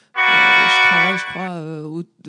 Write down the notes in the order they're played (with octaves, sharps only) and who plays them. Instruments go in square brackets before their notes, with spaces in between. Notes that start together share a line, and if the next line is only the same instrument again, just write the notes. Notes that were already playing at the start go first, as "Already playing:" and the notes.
[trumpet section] A#3 F#4 D5 B5 C#6